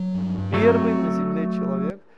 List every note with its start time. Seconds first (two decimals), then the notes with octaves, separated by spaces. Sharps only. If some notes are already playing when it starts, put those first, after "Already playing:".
Already playing: F#3
0.14 G2
0.38 G2
0.54 F#3 A3
0.61 C4